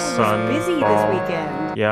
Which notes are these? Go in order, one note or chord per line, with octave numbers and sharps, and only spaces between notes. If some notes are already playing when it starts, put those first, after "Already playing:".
Already playing: A#2 F3
D5
G#2 D#3 F#3 C#5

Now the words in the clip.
sun. was busy fall. this weekend. Yeah,